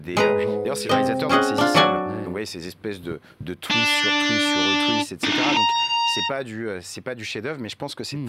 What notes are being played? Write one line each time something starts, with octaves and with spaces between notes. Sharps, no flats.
G#3 B4 A#5
C3 C4 D#5
C4 C#4 G#4 D#5 F#5
D4 F4
F#3 F#4 A4 D5 F#5 G#5
D4
D4 D#4
A#5